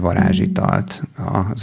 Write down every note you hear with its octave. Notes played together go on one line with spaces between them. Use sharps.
F#3 G#3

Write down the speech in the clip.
varázsitalt az